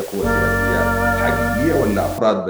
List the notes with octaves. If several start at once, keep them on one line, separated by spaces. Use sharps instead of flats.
F#1 A#3 D5